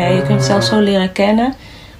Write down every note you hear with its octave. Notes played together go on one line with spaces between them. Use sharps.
C3 C#5
C#3
C3
C3
A#2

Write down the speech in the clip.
Hè? Je kunt jezelf zo leren kennen.